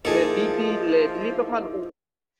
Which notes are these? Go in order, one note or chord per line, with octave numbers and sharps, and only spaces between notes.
F3 A#3 D#4 E4 G#4 A4 A5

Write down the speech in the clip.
לביבי, לליברמן, הוא